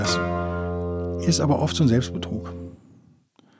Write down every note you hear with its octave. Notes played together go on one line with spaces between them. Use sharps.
F2 F4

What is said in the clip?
Das ist aber oft so ein Selbstbetrug.